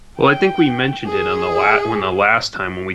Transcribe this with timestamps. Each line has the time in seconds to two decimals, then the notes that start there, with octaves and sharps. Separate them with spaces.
0.20 G5
1.06 G#4